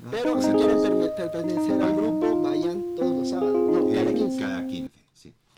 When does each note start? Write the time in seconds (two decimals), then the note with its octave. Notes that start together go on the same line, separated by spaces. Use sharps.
0.25 D#4
0.35 C4
0.44 D#4
0.54 G#4
0.64 D#5
1.44 D#4
1.57 D#4
1.70 C4
1.83 D#4
2.22 F4
3.01 C4
3.42 G#4
3.55 F4
3.68 D#4
3.81 C4
4.14 A#3
4.21 C4